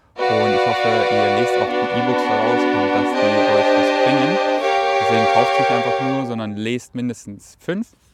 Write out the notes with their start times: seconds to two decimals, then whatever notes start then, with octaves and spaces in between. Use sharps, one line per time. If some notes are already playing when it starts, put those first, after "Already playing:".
0.17 F#4 B4 D5 F5
1.66 B3 D4 F#4
3.12 D4 G4 C5 D#5
4.60 G4 A#4 C#5 F5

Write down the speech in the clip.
Und ich hoffe, ihr lest auch die E-Books daraus und dass die euch was bringen. Deswegen kauft es nicht einfach nur, sondern lest mindestens fünf.